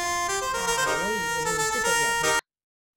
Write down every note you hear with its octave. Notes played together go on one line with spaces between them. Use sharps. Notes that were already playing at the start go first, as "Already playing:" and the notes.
Already playing: F4
G4
C5
A#4
A#4
C5
D#4 G4 A#4
A4
A4
A4
A#4
D#4 G4 A#4